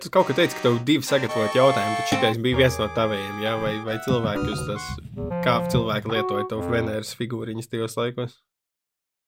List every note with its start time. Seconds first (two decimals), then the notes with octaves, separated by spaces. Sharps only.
0.19 F#3 D#4 G4
1.07 A#3 C4 D4
1.29 A4 D#5 G5 C#6
1.59 F5
2.12 C4
2.52 E2 G#4 A#4 C#5 D6
3.46 G5
3.87 E5 F#5
4.35 D4 F#4 B4 D#6 F6
4.58 D#2
4.75 F#5 C6 C#6
5.16 E2
5.30 F3
6.15 F#4
6.55 F2